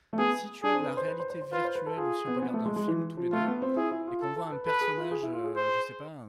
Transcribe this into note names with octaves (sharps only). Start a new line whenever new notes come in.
A3
B3 G#4
D4 G#4
C4
A4
B4
C5
B4
C5
C5
C5
F4 B4
C5
B4
A4
F4 G#4
B3
C4
B3
A3
G#3
G#3
E3
F3
A3 F4
B3
C4
E4 G#4
E4
F4
A4
A4
B4
A4 B4
G#4
F4
G#4
E4
F4
G#4
C5